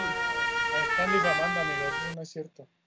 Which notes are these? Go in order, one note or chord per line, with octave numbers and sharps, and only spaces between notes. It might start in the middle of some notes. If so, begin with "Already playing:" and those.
Already playing: A#4
A4
G#4
G4
G4
A#4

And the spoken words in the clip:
Madre. Me están difamando, amigos, eso no es cierto.